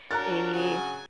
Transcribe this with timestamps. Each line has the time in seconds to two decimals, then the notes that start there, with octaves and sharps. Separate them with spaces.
0.11 D4 F#4 A#4 C#5 A#5 F#6 A6
0.53 C#3 F#3 F#4 G#5